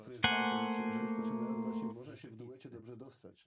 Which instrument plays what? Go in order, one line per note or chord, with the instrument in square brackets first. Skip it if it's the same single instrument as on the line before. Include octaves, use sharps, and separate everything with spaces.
[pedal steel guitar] A3 A#3 C5 F#5 G#5